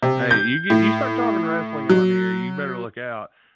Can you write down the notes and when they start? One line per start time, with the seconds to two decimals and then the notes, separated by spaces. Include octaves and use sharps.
0.03 C3
0.31 G6
0.70 A2
1.89 F#3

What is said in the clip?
Hey, you get you start talking wrestling on here, you better look out.